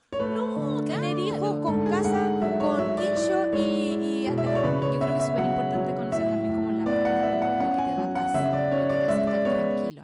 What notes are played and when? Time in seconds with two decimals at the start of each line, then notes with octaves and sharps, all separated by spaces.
0.13 C#5
0.19 A3 B4
0.56 D3
0.93 D3
1.31 D3
1.68 G#2 A4
1.86 G#4
2.04 G#2 F#5
2.41 F#3 E5
2.60 C#5
2.78 F#3 E5
2.97 D5
3.16 E4 D5
3.53 G#3 C#5
3.90 E4
4.27 B2
4.38 E5
4.46 D5
4.55 C#5
4.64 C#3 B4
4.82 C#5
5.01 B3 E5
5.20 E5
5.38 F#3 F#5
5.75 F#3
6.12 A2 E5
6.49 A2
6.86 B3 D5
7.05 F#5
7.23 B3 E5
7.42 F#5
7.60 C#4 F#5
7.78 G#5
7.97 F#3
8.15 F#5
8.34 C#3 E5
8.53 D5
8.71 C#4 C#5
8.89 D5
9.08 G#3 E5
9.27 D5
9.45 B3 C#5